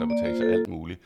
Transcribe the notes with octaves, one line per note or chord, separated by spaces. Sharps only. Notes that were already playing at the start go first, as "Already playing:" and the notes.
Already playing: A#3
D5
F4 C5
A4